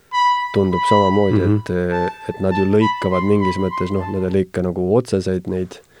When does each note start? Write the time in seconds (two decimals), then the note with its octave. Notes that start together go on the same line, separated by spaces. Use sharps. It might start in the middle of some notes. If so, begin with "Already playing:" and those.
0.13 B5
0.73 B5
1.92 A5
2.52 A5
2.82 B5
3.11 C6
3.41 B5
3.71 C6
4.01 A5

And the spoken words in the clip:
tundub samamoodi mm, -hmm. et, et nad ju lõikavad mingis mõttes, noh, nad ei lõika nagu otseseid neid